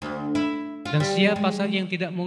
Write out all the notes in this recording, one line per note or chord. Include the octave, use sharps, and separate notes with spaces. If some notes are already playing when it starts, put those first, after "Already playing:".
D2
E4
F4
G3
G#3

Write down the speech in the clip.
Dan siapa saja yang tidak